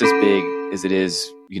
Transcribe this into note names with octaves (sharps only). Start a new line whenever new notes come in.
C#4 A4 B5 D7